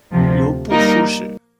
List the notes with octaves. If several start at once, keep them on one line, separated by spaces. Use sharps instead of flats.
D2 C3 F3
G3 A#3 D#4 A#4